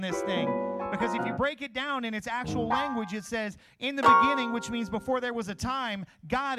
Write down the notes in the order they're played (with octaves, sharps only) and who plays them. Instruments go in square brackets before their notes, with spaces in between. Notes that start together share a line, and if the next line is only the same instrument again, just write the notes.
[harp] E4 F4 G4 B4 C#5
G2 A#2 B3 G#5
B4
G#5 A5 C6 C#6 E6
F4 C5 D#5 A#5 F#6
B2 F3 C#4 F5 F#6
[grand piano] D#2 G#2
F#5 G#5 A#5 C6 D6 G6
[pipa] C3 A#4 C#6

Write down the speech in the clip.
this thing. Because if you break it down in its actual language, it says, in the beginning, which means before there was a time, God